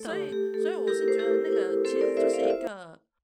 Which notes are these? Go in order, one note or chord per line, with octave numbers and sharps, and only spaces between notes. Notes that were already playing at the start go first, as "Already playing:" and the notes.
Already playing: A3 A4
G4
A3
G4
A3 A4
E4 G4 A#4
C5
E4 G4 A#4
E4
C4 A4 C5
A#4 D5
E4 C5 E5
D5 F5
F4 C5 E5